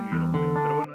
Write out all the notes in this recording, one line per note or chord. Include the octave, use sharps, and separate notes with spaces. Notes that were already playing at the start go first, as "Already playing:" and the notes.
Already playing: G3
E2
D3
D4